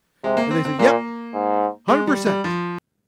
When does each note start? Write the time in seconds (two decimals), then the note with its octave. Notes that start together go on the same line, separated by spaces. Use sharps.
0.24 C3 G#3
0.37 A#3
0.51 C4
0.65 C4
0.79 A#2 A#3
1.34 G#2
1.88 G#3
2.07 G3
2.26 G3
2.44 F3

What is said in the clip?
And they said, Yep, 100%.